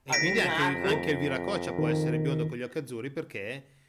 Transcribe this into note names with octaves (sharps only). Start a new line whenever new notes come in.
D2 A#6 B6 D7
F2
D#3